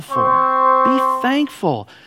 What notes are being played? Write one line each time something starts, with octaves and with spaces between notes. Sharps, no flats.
C4 C5 C#6